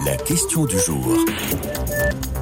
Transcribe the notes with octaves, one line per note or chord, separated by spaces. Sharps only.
D5
A4
A4
G4
E4
A4
B4
E4
D5
D5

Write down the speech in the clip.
la question du jour.